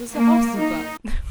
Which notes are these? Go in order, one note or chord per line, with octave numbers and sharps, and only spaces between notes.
A#3
D#4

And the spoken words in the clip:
es doch auch super. oh